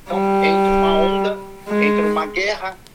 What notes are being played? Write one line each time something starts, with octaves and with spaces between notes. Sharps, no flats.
G3
G#3